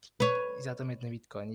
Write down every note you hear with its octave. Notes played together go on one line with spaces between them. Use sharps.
B4 C#5